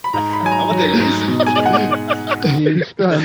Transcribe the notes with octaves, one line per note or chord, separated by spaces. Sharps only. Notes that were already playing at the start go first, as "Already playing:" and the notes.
B5
G#2 A#5
B5
F#3 G#5
A#5
F#3
G#2
B2
G#5
G#3
F#5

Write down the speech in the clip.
É uma delícia.